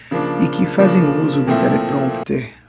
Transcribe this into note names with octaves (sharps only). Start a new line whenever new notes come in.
C#3 F3 A#3 D4
C#3 F3 A#3 D4
A#2 F3 A3 C4 E4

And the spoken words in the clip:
e que fazem uso de teleprompter